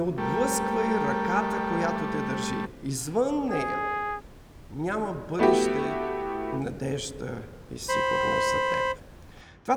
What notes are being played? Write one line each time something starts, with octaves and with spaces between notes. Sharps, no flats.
G3 A3 A#4 G5
G#4
A3 B3 E4 F#4 G4
C5 B5